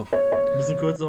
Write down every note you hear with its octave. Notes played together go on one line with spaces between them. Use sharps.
C#5
C#5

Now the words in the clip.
ein bisschen kürzer